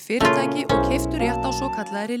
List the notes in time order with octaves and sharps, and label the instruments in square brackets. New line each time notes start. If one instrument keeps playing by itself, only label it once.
[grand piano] A#2 C#3 A#3 [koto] A3 F4 [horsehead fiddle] C#4 [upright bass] E4
[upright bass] B1 [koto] C#4 [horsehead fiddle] E4 [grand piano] G#4 A#4 C5
[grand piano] F#3 A#3 [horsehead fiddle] A5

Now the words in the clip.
fyrirtæki og keiftu rétt á svo kallaðri